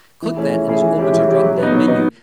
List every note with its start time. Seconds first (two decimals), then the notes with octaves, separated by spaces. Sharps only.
0.22 E3
0.37 A3 C#4 E4 G#4
0.53 E3
0.67 A3 C#4 E4 G#4
0.82 E3
0.97 G#3 C#4 E4 G4
1.13 E3
1.27 G#3 C#4 E4 G4
1.42 F#3
1.58 B3 D#4
1.72 F#3
1.87 B3 D#4